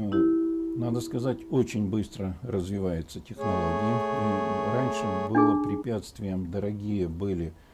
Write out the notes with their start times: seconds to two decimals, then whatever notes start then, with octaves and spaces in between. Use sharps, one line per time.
0.12 E4 G4
3.38 A3 G#4 C#5
5.35 D4 D#4 G#4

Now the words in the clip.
Надо сказать, очень быстро развиваются технологии. Э, раньше было препятствием, дорогие были